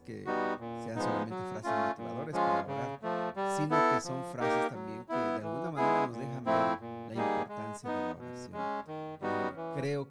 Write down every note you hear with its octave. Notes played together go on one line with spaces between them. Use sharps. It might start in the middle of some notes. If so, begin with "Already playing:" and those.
G3 B3 D#4 F#4
A#2
F3 G#3 B3 D#4
F#3
A3 C#4 F4
A#2
F3 G#3 C#4 F4
C#3
F3 A3
G3
B3 E4 A4
F3
A#3 D#4 G4 A#4
F#3
B3 E4
E3
G#3 B3 E4 G#4
A#2
F3 A3 C4 E4
A#2
G3 A#3 D#4 G#4
G#3
B3 D#4
B2
G#3 C#4
D#3
G3 B3 D#4 F#4
E3